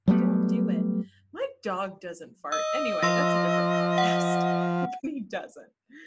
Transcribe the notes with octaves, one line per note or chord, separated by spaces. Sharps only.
F#3 G3 A3 B3
D#5 E6
F3 C6 E6 A#6
F#5